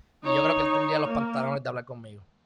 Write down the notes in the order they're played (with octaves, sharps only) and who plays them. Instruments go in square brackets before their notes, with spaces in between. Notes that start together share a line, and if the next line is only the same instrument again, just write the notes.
[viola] D#4 C#5
A#3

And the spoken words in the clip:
y yo creo que él tendría los pantalones de hablar conmigo.